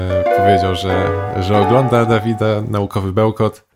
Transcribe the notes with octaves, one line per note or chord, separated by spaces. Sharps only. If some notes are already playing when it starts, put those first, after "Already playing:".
D5
F4 B4 F5
D4 G#4 B4 F#5
D4 F#4 A4 F#5
G#5
F#5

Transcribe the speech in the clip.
powiedział, że, że ogląda Dawida naukowy bełkot.